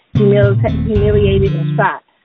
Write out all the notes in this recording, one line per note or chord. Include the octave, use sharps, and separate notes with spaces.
C3 A#3
A2 C3
D#1 D#2 A3 C4
F#1 C2 A2
D3 F3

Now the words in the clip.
humili- humiliated, and shocked.